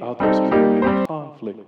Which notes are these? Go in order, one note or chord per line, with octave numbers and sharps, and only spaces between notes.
G3 C4 D#4 A4
G3 A#3 D#4 G4
G3 C4 G4 C5